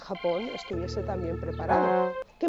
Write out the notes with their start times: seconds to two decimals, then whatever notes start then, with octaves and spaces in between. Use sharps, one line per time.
0.15 F5 G5 C6
0.73 D#2 A#2 A4
1.69 F#3 C5 F#5 G#5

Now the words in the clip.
Japón estuviese también preparado. ¿Qué